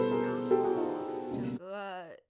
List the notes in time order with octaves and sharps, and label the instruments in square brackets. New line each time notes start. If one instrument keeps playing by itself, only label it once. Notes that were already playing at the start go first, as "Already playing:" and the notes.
Already playing: [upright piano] B2 G3 B3 A4 B4 C5
G#4 A#4
G4 A4
F#4 G#4
D#4 F4
C#2 B2 G3 A#3